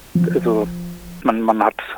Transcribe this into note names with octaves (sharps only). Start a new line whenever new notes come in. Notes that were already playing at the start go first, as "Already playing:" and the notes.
F3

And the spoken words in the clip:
also man man hat